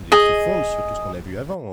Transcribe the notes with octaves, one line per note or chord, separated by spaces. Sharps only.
G#4 D#5